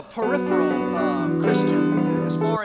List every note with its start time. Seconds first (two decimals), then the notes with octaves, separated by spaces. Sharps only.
0.22 F#3 B3
0.46 D4 F#4
0.70 F#3 B3
0.95 D4 F#4
1.19 D3 E3
1.44 G3 B3
1.68 D3 E3
1.92 G3
1.97 B3
2.17 D3
2.41 A4